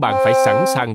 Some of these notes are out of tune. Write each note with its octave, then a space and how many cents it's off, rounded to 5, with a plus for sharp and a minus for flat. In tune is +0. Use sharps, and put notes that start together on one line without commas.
C4 +15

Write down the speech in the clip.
bạn phải sẵn sàng